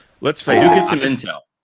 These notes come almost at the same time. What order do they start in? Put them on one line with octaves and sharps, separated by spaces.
G5 F4 E5 D#4 G#5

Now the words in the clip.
let's face I do it. get some I've, intel.